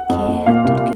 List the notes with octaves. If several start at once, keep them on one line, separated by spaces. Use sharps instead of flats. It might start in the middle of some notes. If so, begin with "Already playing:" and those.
Already playing: F#5
F2
F2
A#2 F5
C2